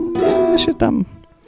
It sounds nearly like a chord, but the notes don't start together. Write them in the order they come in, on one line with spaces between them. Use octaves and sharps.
B3 F#4 E5 G4 E4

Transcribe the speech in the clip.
ja, ja się tam...